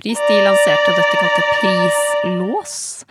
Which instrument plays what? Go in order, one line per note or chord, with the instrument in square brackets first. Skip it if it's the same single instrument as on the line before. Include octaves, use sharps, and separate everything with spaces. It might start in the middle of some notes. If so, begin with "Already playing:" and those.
[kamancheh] D5 A#5